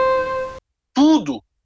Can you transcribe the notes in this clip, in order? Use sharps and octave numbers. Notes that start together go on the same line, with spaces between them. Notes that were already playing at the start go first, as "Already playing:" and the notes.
Already playing: C5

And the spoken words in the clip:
Tudo